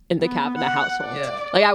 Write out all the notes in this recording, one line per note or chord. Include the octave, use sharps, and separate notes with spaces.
B3
F#5
D5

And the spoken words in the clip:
in the cabinet household. Yeah. Like I